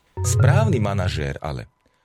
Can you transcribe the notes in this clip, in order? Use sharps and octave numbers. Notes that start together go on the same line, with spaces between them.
F#2
B2
G#2
C#3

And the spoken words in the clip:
Správny manažér ale e,